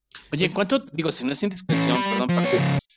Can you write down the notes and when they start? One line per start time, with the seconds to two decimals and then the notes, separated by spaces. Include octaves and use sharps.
1.70 E3 C#4
1.93 G3 B5
2.29 F3
2.44 B3 C#5
2.58 C#3 F3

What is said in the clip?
Oye, ¿cuánto, digo, si no es indiscreción, perdón Paco, sí.